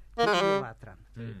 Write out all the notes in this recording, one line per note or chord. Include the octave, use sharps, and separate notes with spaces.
A#3
G#3
F3
G3